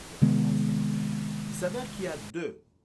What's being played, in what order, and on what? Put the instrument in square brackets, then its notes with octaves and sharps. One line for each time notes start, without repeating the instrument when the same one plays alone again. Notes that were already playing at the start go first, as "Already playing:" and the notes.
[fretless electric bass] C3 D#3 G#3 B3